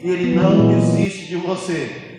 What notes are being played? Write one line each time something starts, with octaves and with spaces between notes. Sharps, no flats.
B3
F#3
E3
G#3
A#2